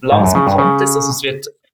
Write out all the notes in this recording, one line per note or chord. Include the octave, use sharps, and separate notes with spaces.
G#2
F#2
C#3
G2
C#3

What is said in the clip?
langsam kommt es, also es wird